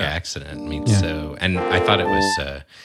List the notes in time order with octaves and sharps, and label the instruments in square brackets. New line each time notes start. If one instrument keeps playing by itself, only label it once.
[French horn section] G3 A#3 D4
[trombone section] C2 D3 C4 [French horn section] A3 F4 A4 [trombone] A#4
[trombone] G2 [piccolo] A5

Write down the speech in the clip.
accident. I mean, Yeah. so, and I thought it was uh,